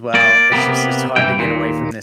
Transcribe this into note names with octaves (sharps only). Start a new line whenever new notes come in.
A#3 D5
C3 A#3 B3 G4
C2 G2 E3 G5
D#2 A#2